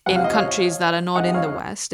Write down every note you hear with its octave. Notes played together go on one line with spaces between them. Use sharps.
C2 C3 F3 F#5
F5
D#5
C#5 F5
F2 D#3 G#3 D#5 F#5
D#5
C#5 F5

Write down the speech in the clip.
in countries that are not in the west